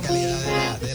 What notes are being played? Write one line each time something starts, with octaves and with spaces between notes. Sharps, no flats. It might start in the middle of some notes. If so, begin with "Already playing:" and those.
F4
C#3 G#3 C4 F4 G#4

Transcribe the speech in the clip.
calidad de la, de